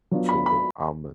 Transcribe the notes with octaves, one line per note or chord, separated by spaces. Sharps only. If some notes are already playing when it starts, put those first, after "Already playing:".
F#3 B3 D4 F4
B5
B5